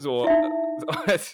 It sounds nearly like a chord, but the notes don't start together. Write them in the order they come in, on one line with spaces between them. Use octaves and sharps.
E4 E5 D#4